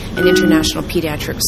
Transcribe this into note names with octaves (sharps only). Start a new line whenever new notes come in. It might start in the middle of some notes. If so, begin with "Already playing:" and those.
F#4
D#4
G3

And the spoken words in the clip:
an International Pediatric